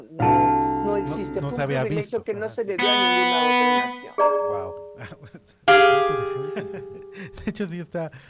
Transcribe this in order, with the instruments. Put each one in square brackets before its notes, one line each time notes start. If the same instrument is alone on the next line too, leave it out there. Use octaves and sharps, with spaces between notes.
[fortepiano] C2 [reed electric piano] D4 F#4 A4 [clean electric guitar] F5 A5
[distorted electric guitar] B3
[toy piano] G#4 D5 A#5
[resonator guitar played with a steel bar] G4 G#4 F5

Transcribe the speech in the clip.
no, no existe. no Fue se un había privilegio visto, que no se le dio a ninguna otra nación. Wow. Qué interesante. De hecho, sí está